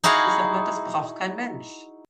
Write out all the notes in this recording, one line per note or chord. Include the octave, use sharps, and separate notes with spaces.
D#4 E4 F#4 G#4 F5 F#5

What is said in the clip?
ich sag mal, das braucht kein Mensch.